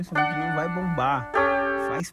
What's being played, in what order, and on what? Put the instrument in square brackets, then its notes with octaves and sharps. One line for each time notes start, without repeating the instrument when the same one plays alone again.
[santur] D4 F#5
C#4 G4 A4